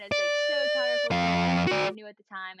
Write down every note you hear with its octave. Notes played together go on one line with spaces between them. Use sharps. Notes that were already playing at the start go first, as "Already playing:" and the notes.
D5
F2 F5
F#4 D5